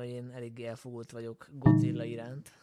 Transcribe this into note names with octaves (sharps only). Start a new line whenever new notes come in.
A#2 D3 E3 G3 D#4